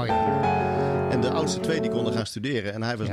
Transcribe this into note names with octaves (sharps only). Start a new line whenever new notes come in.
A3 G5 A5
C#3
F#2 F#5 G#5
F#3
C#3
F#2
C#3
A3
F#3
A3
A3
B2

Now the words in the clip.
Oh, ja. en, en de oudste twee die konden gaan studeren en hij was ja.